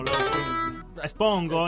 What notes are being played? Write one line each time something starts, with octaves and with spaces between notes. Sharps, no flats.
C#4
D#4
G4
A3
E4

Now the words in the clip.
Lo espongo?